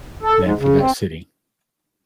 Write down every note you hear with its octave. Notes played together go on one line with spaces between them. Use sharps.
A4
G#2
C#3
C4